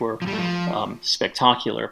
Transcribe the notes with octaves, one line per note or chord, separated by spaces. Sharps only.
F3
G3
A3
F3